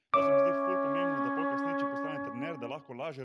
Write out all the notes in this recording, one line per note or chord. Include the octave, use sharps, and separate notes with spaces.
C#4 C#5 E5 D6